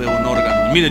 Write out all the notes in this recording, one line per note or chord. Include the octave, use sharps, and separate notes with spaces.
E5
E5
E5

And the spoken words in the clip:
de un órgano. Mire,